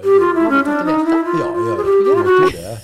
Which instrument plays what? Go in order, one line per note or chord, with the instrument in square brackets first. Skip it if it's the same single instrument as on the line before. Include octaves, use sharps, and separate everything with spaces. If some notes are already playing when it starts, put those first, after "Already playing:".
[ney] G4
F4
E4
C#4
D4
D#4
E4
F4
F4
G#4
G4
G4
F4
F#4